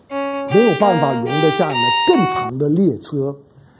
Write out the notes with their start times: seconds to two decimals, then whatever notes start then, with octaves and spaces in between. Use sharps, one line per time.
0.11 C#4
0.50 G4
0.82 A#3
1.28 G4
1.72 A#5
2.15 F#4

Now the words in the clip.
没有办法容得下呢更长的列车。